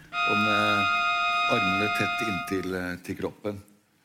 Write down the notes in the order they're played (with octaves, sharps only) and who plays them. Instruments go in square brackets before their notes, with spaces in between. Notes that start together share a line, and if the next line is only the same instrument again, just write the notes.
[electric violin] F5 D#6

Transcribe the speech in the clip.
og med armene tett inntil eh, til kroppen.